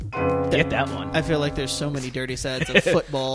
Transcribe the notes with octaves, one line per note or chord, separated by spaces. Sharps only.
F2 C#3 B4 F#5 C6 D#7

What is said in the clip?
get that one. I feel like there's so many dirty sides of football.